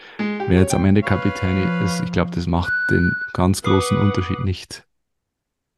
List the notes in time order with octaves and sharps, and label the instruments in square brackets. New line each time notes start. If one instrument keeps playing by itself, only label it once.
[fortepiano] G#3
G4
C#5
G5
[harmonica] B4 C#5 F5
[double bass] F3
[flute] F#6
[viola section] B4 F#5 [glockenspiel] D6 D#6 C7